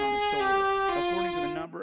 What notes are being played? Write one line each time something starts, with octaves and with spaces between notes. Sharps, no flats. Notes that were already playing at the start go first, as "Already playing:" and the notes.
Already playing: G#4
G4
F4